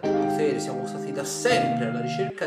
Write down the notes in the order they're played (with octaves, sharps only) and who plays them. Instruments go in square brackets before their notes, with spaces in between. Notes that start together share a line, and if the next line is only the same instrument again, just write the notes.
[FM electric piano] D#3 G#3 C4 D#4 G4 [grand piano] G5
[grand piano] F5
G5
[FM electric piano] C3 D#3 A#3 [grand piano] F5